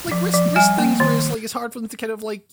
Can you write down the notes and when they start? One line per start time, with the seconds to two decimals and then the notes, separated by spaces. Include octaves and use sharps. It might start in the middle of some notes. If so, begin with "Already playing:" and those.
0.11 F3
0.34 F3
0.56 G3 G#5
0.78 A#3
1.00 D#3